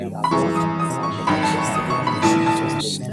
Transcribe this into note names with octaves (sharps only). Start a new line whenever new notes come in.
B5
F#2 E3 G#3 C#6
D#6
D#6
C#6
G#1 F#2 D#3 B5
A5
C#6
D#6
C#6
B5
A1 A2 E3 A5
A5